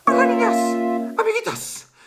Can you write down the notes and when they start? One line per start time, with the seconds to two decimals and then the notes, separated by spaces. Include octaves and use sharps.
0.08 A#3 C#4 F4 E5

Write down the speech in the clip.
Hola niños, amiguitos.